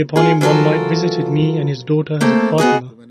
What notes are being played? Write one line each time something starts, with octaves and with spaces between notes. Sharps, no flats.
F4 G#4
E3 F#3 F4 A4 A#4
A3 A#3 C4 A4
B3 F#4 G#4 D#5